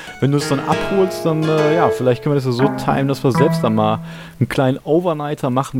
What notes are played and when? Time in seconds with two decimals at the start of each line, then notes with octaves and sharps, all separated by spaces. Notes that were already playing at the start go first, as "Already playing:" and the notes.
0.07 F#5
0.40 D#3 G#4 A#4
0.72 A#2 G#3 A#4 E5 G#5
1.42 F4 D5 G#5
1.57 E4 A4 B4 F#5
2.59 C3 G#3
3.35 E3 E4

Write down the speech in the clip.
wenn du es dann abholst, dann äh, ja, vielleicht können wir das ja so timen, dass wir selbst dann mal einen kleinen Overnighter machen.